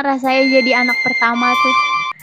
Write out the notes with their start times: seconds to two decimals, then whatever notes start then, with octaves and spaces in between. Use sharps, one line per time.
0.31 C7
1.35 C6 D6